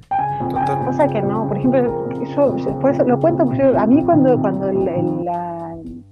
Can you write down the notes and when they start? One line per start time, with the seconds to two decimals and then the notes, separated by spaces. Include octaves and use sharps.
0.11 G5
0.18 C#3 G#5
0.40 F2
0.56 G5
0.61 C#3 G#5
0.81 F2
1.01 C#3
1.23 F2
1.43 C#3
1.64 F2
1.85 C#3 A#4
2.05 F2
2.26 C#3
2.47 F2
2.67 C#3
2.89 F2
3.09 C#3
3.29 F2
3.51 C3
3.71 F2
3.92 F2
4.13 D#3
4.34 C3
4.54 F2
4.75 F2
4.95 D#3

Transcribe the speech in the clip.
Totalmente. Cosa que no, por ejemplo, yo, por eso lo cuento, porque a mí cuando, cuando la,